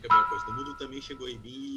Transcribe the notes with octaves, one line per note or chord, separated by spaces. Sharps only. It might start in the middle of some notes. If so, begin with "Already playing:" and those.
B5 E6 F6